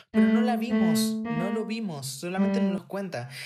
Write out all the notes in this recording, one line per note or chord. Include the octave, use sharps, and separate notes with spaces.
A3
A3
A#3
G3